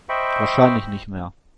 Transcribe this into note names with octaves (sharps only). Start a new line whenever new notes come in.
C5 D#5 E5 G5 B5 C#6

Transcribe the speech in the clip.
Wahrscheinlich nicht mehr.